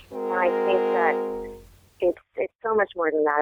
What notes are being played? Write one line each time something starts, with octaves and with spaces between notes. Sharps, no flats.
G#3 C4 F#4 A#4